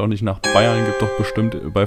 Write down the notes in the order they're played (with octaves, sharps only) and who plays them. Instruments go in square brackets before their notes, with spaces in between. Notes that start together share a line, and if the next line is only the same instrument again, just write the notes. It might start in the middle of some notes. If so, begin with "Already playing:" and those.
[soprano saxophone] G4 [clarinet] C5 [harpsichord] G#5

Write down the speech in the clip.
doch nicht nach Bayern, gibt doch bestimmt bei